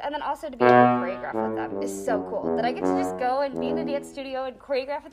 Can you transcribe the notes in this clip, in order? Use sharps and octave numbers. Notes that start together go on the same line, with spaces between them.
B2
A2
G2
F#2
E2
F#2
E2